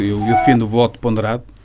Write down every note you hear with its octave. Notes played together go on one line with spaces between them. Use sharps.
G5
E4 F#5